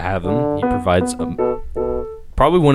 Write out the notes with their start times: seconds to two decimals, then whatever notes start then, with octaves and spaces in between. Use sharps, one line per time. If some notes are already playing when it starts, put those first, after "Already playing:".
0.24 D3
0.62 B3
1.01 B3
1.19 B3
1.39 B2 A4
1.76 B2 A4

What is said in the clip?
have him. He provides probably one